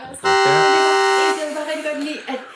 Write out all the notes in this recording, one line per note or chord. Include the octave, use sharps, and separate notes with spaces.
G4 A#5 C6 E6 F#6